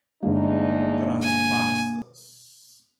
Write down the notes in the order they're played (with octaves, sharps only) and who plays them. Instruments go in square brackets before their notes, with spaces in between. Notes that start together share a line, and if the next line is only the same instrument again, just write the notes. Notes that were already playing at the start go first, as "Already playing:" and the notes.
[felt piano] G1 G#3 [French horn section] E2 D4 D#4 [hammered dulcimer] A#3
[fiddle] G#5